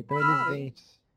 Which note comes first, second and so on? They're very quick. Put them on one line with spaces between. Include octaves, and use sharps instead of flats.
B5 E6 F6